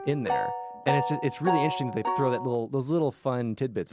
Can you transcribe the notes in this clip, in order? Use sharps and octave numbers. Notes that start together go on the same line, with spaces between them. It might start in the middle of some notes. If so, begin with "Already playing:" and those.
Already playing: G4
B4 D5 F#5 A#5
B4 D5 F#5 A#5
F#4 C#5 F#5 A#5
F#4 C#5 F#5 A#5